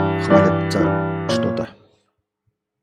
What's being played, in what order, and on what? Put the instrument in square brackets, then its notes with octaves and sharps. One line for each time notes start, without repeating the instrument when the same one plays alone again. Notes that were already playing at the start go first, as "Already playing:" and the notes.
Already playing: [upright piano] G2 E3
G2 E3 D5
G2 E3
A#2 C#5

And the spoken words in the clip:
хвалят за что-то.